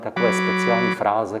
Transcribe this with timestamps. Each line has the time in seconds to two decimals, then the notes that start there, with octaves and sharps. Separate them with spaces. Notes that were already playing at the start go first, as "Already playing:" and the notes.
0.17 F#3 B5 D6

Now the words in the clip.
takové speciální fráze,